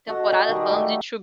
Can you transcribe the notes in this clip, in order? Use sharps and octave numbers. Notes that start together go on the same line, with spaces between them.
F#4 A4 D#5
G#4
D#3 G3
A3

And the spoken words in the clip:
temporada falando de True